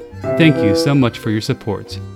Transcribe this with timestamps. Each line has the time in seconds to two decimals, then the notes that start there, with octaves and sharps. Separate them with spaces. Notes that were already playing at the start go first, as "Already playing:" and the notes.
0.24 C3 E5
0.54 E3